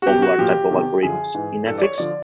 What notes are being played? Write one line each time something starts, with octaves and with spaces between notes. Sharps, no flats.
F#4
E2 B2 G4
F#4
A#2 F3 G4
E2 C3 D#3
F#2 D3 F3 G#4
G#2 E3
G2 E3 A4
D5
C#5
D3 F3 D5